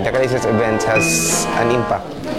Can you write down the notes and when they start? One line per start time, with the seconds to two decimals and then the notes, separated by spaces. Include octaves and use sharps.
0.14 D4 F4 G4
0.95 E3 D#7
1.31 G#3 A#3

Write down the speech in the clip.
The crisis events has an impact